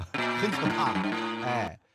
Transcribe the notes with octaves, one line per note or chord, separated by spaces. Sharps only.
C3
A#2
C3
G2
A2
A2
F#2
G2
A2